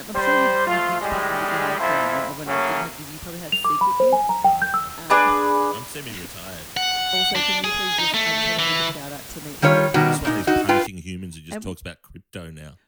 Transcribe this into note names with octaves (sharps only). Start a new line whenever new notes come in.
G3 C5
F3 A3 F4
A2 G3 G#3
A1 F2 E4 A4 C5
C#3 F#3 A3 A#3 C#4
F7
D6
B5
C5
G#5
A#5
G5
G6
E6
D4 G#4 B4
F#5
D4
G#4
D#4
A3
E3
D#3 G3 F4 C#5
B2 D#3 G3 F#4
A#2 D#4
D#4 F#4
F4 B4 G5